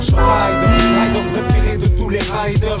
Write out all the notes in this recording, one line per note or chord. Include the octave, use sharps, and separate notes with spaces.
G4 B4 E5 B5
A#3 F4
B3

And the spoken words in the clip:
Je ride, rider préféré de tous les riders.